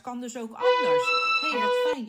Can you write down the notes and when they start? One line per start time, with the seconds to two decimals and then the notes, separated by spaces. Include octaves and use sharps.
0.62 B4
1.05 E6
1.54 B4